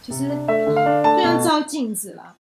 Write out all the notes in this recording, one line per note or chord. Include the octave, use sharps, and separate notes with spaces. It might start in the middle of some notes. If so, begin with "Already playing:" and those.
C3
D4
A3 E5
D3
F5
D4
A3 A5
B2